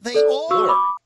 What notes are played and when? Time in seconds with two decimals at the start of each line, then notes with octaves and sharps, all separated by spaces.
0.14 A4 D5
0.51 F#4 C#6 E6
0.69 B5 D6